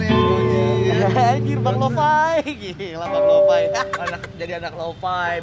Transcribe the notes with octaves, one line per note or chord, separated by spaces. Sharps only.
C#2 A#2 F#4 A4 A5 C6
G3 C#4